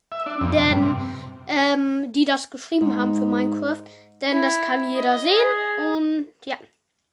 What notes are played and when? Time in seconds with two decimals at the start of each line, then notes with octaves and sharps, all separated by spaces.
0.12 E5
0.26 D4
0.41 F2
0.57 C3
0.70 G2
0.82 C3
2.81 G#2
4.30 E4
4.96 D#5
5.34 G#4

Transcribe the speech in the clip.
denn ähm, die das geschrieben haben für Minecraft, denn das kann jeder sehen und ja.